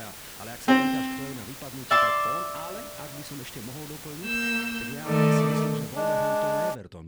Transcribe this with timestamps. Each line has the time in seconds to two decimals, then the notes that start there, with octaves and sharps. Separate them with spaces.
0.68 C4
1.90 D5 E5 C6 D6
4.23 A#3 E6 G6
5.04 D#3 A3 D#4 A4 A#4 D5
5.96 G#3 D4